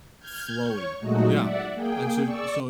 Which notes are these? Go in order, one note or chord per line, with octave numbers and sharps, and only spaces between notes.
F6 G6 G#6
C#5 C#6
A#2 F#3 G#3 A3 D#4 F#4
D5 E5 F#5
A#3 G#4 G5
D5 C#6 E6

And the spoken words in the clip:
flowy. Yeah, and so so